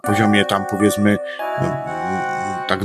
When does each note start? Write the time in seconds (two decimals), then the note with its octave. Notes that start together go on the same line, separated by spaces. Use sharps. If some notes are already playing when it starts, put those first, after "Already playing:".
0.04 C4 F#4 D5 F#5 G5
0.80 D5
1.39 E4 F#4 D#5 G#5
1.86 C4 F#4 F#5